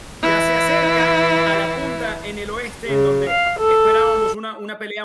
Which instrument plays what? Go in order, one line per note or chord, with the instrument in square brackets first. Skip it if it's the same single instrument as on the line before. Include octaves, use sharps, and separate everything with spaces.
[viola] E3 E4
[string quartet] C#3
F5
A4